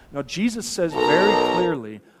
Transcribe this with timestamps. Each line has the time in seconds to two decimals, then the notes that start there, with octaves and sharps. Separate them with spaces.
0.92 B1 A4 A#4 A#5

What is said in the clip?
Now, Jesus says very clearly,